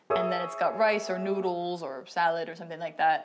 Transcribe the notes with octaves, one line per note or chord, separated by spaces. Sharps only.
G#4 A#4 C#5 E5 D#6 E6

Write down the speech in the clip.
And then it's got rice or noodles or salad or something like that.